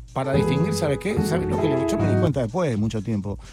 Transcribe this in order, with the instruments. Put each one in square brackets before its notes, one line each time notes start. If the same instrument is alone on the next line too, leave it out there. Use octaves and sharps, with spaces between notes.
[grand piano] A4
[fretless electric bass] F#2 E3 G#3 B3 [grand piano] G#4 B4
[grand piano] G#4
[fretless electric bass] F#2 E3 G#3 B3 [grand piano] F#4 A4
[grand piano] A4
E4 G#4
[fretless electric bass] G#2 F#3 B3 [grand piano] D#4 F#4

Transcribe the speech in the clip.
para distinguir, ¿sabes qué? ¿Sabes lo que le Yo me di cuenta después de mucho tiempo.